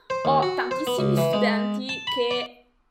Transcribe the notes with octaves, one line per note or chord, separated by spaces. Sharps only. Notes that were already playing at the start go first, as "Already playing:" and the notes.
C5
D#2
F#4
C5
B3
C#2
E3
G#3
A5
B5
D5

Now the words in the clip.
ho tantissimi studenti che